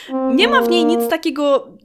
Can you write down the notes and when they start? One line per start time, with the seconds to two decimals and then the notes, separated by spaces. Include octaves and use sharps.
0.10 C4
0.40 A#3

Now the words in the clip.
Nie ma w niej nic takiego